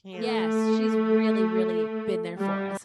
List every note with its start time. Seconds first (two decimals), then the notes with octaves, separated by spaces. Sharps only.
0.15 A3
2.38 G3